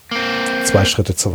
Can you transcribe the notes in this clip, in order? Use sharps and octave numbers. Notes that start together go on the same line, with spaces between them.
A#3 C4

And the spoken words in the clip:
zwei Schritte zu